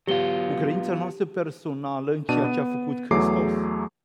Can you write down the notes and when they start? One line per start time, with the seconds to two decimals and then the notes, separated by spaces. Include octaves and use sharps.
0.07 F#3 B3 F4 G4 G7
2.29 B2 D4 D#7
2.44 B3
3.11 E2 F#3 A3 G#4 D6 C7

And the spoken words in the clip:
Cu credința noastră personală în ceea ce a făcut Hristos.